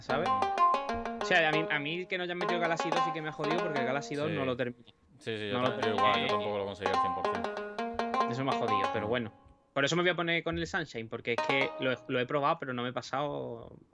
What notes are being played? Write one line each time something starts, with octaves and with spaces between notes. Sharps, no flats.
A#3
C4
G4
F4
C#4
A#3
A#3
G#3
G#3
G#3
A#3
C#4
C#4
C#4
C4
G#3
A#3
G#3
A#3
G#3
A#3
C4
A#3
G#3
C#4
C4
G#3
A#3
G#3
G#3
A#3
A#3
C4
A#3
A#3
C4
C#4
D#4
C#4
D#4